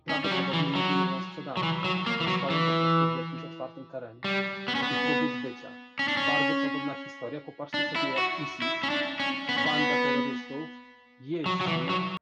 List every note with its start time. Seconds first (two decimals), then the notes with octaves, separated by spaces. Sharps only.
0.09 C#4
0.24 G3
0.31 F#3
0.53 E3
0.75 F#3
1.57 F#3
1.63 E3
1.84 F#3
2.06 A#3
2.20 E3
2.27 F#3
2.50 E3
4.24 G3
4.68 B3
4.75 C#4
4.82 B3
5.99 C#4
6.08 D4
6.17 C#4
7.74 D4
7.96 E4
8.18 F#4
8.62 E4
8.83 C#4
8.90 D4
9.20 C#4
9.49 B3
9.58 C#4
9.66 B3
11.46 F#3
11.61 F#3
11.67 E3
11.90 F#3